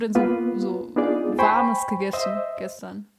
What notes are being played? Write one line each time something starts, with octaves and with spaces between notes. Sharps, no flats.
A#3 B3 F4 B4
B3 D4 D#4 F4 G#4 D5
C5 G5 G#5 B5 C#6
C5 D#5 E5